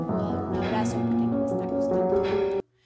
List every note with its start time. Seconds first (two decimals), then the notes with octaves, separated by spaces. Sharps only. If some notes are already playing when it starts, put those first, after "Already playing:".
Already playing: E3 B3
0.09 F#2
0.30 B3
0.51 F#3
0.70 A#2
0.90 A#2
1.11 A#2
1.32 C#4
1.51 F#3
1.71 C#4
1.91 F#3
2.12 G3
2.31 G3